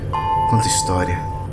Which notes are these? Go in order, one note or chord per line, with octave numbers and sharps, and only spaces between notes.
A5 C6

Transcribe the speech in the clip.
Quanta história.